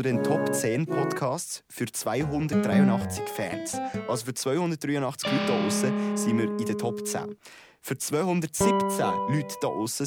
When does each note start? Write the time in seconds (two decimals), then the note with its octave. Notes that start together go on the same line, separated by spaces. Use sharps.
0.11 A#2 C#3 G#3 C#5
0.87 C#3 E3 A3 F#4
2.21 D2
2.53 G#3
2.72 G3
3.00 F#2
3.17 G#4
3.52 E4
3.73 C4
3.94 A3
5.25 G#3 D5
8.61 G3 B5
9.04 B4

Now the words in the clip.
den Top 10 Podcasts für 283 Fans. Also für 283 Leute da außen sind wir in den Top 10. Für 217 Leute da außen